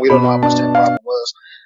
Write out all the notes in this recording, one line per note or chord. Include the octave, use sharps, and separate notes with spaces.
B2 B5
D4 A5
F5